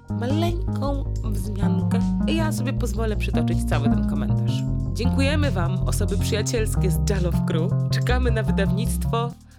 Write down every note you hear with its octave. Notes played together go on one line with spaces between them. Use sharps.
G#2
G#2
G#1
G#2
G#1
G#1
G#1
G#1
G#2 F3
G#2
F#3
G#1
A#1 G#3
A#2
A#2
A#1
A#1
A#1
A#2 A#3
A#1
A#2
A#3
A#1 G#3
A#1
A#2
C3
F#1
F#1
F2 F3
F#1
C3
C3
F#1
F2
C3
C3
F#1
C2 D#3
C2
C2
C3 F3
C3
C3
C3
C2
C3
C2 F3
C3
C2
C#3